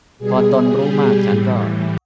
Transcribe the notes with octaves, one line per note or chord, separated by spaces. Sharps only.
B2 G3 G#4
G4
A2 E3 G3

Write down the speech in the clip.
พอตนรู้มากฉันก็